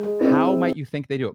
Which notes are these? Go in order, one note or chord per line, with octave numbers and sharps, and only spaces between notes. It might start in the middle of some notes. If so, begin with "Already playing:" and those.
Already playing: G#3
C4 E4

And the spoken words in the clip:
How might you think they do it?